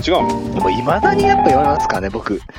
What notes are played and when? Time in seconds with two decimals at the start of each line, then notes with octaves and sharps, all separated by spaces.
0.20 A#2 G3 A#3 D4 A#5
0.61 A5
1.03 G#2 F3 G#3 B3 G#5
1.23 G5
1.38 G#5
1.44 G5
1.65 G#5
1.77 A5